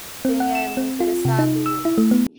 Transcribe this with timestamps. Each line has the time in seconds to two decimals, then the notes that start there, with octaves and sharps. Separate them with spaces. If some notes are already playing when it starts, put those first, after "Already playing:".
0.25 C4
0.40 F#5
0.55 E7
0.77 C4
1.00 F4
1.25 C3
1.39 D#4
1.66 E6
1.85 E4
1.98 A3
2.11 B3